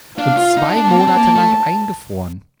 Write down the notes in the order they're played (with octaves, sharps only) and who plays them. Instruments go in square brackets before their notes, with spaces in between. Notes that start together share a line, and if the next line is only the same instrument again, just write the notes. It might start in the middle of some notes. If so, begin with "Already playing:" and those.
[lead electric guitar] D4 [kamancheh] F5
[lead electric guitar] F4
D#4
[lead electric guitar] D4 [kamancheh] A5
[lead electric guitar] A#3
C4
C4
A#3
A3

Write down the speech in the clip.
und zwei Monate lang eingefroren.